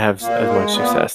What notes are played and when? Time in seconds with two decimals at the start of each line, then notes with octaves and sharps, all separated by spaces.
0.21 A#2 A#3
0.47 G#3
0.73 A#2 B3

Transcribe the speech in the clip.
have as much success.